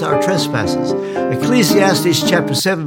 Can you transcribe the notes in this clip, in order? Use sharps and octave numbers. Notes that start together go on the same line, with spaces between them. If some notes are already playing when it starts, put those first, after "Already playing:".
Already playing: G3
D4 G#4 D5
D3
F3 C4
G3
C4 F4 C5
D3
G#3 D#4
D#3
G#3 D4